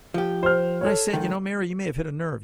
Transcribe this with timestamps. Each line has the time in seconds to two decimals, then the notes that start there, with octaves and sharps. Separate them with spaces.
0.14 F3 G4
0.43 C5 F6
0.81 A4 C#5
1.13 G#2 D#3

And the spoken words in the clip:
And I said, you know, Mary, you may have hit a nerve.